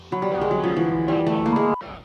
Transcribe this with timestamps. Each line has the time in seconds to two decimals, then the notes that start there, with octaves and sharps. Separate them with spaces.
0.12 F#3
0.22 G3
0.41 G#3
0.51 F#3
0.64 F3
0.76 E3
1.08 G3
1.27 A3
1.46 A#3
1.56 G#3